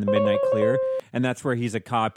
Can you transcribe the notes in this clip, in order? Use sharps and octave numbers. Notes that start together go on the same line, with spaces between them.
C5
C#5
C5
C#5
C5
C#5
C5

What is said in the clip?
the Midnight Clear," and that's where he's a cop.